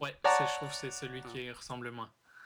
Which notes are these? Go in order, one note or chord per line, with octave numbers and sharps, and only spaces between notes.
C#5 D5 F#5 A5 A#5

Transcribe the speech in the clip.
Ouais c'est je trouve c'est celui qui hein. ressemble moins